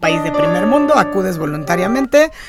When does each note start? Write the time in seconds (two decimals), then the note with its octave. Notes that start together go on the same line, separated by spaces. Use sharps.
0.04 D4 D#5
0.34 D5
0.45 C#5
1.67 G4